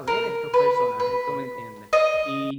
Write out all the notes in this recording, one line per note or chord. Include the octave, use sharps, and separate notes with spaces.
A#4
B4
B4
D#5